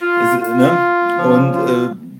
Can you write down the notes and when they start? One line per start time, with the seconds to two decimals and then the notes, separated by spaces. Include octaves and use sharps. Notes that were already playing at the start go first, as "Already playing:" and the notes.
Already playing: F4
0.41 F4
1.17 C#3 F3 C#4
1.54 F4